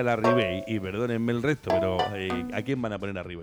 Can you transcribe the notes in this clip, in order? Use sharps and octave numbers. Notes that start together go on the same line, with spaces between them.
C5 C#5 E5
E4
D5 F#5 B5
B3